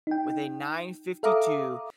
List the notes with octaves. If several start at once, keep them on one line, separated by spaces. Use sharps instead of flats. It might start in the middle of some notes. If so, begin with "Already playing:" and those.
D#4 G5
A4 E5 F5 A#5 D6 D#6